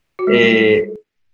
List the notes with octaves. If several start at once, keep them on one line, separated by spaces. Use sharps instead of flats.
F#4
G#3
G3
F4